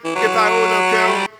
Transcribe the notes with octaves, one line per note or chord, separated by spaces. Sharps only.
E3
F#3
G3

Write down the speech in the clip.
préparer dans le cœur,